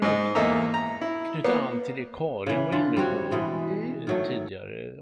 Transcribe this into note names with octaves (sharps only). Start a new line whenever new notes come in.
G#2 D#5
E2 A#3 A4 D#5 E5 A#5
A#5
E4
A#3 B3
C#3 E3
D3 F4
G3 C4 F#4 C#5
B2 E3 G#3
D#3 F#3 A3